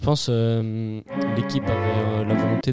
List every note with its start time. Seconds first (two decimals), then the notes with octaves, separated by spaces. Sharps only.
1.07 C#3 G3 C#4
1.62 G2 C#4 F4 A4 B4
2.25 F3 F#3 A3 C4 C#4 E4